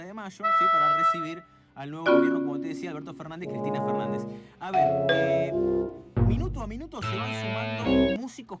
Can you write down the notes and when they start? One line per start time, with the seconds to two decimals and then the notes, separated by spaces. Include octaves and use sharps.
0.44 E5
2.06 B3 C#4 F4 F#4 D5
3.43 A#2 C#3 G#3
4.74 F2 C#3 E5 F#5
5.09 B4
5.51 C2 G2 F4
6.16 G1 A#2
7.02 A2 E6
7.85 C2 C4 C#5